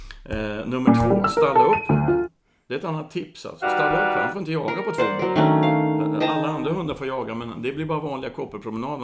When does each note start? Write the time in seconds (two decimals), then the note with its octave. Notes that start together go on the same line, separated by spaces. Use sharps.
0.87 A#2
1.10 G3
1.24 E6
1.37 A#4
1.56 A4
1.73 D#7
1.89 D2
2.08 F4
3.63 D#3 G3 F#4 B4 D5 F5
4.68 A#4
4.98 C5 D5 F#5
5.19 F#3 A#4
5.36 D#3 A3 C#4 D4
5.63 F5
6.20 D#5 G5 A5 A#5